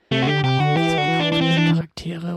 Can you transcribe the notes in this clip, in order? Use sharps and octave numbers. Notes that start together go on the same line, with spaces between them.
C3 A3
F#4
D3 G4
C3 G4
D3 F#4
E3 G4
D3 F#4
E3
D4
D4
C4
D4